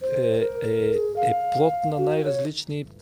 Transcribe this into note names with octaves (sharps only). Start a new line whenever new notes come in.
C5
A#4
G#4
F5
F#4
C#5